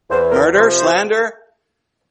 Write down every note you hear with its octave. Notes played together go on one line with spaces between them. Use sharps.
E2 C5
A#4
C3 F3 C5
C5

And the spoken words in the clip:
murder, slander,